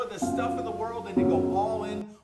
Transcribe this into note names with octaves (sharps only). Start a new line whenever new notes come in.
F#2 C#3 F#3 F4 F5
F#2 C#3 F#3 C#5